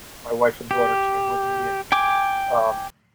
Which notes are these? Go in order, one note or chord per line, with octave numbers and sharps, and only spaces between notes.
G4
G5 G#5 D6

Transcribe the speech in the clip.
my wife and daughter came with me. And um,